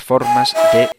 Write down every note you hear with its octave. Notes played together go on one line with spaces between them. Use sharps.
G#5
E5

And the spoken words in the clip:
formas de